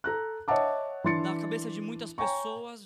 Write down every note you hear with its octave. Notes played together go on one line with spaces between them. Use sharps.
A4 A#5 F#6
C#5 D#5 E5 F#5 A5 D6
E3 D4 C6 A6 C#7
C#5 G5 G#5 A#5 C#6